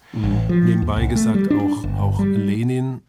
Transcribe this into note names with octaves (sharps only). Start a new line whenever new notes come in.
A1
F3
D#2
C2
A3
G3
D4
G1
G3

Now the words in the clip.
Mhm. Nebenbei gesagt, auch, auch Lenin